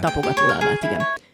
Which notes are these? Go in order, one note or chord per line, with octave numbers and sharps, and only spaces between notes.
G5
G4
C#5
A#4
G#4
E4
C#5